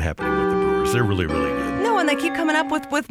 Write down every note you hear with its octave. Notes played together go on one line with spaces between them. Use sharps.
F#3 D#4 F#4 G4
A#2 C#4 B4 D6 A6
C#4
G5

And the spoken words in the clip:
happening with the Brewers. They're really, really good. No, and they keep coming up with, with